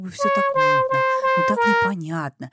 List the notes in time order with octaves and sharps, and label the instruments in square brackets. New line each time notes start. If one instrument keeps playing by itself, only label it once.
[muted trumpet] C#5
C5
C5
C5
A#4